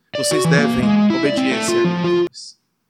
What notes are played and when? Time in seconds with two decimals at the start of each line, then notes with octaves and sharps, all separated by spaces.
0.15 D5
0.31 F#4
0.45 E3
0.58 A#3
0.82 G#3
1.10 E4
1.26 D5
1.37 C4
1.51 A3
1.68 F4
1.85 F3
2.04 F4